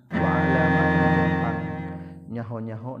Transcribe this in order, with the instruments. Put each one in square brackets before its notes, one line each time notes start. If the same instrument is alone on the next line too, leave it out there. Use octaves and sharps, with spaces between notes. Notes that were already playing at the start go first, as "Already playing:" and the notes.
[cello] F2 D#3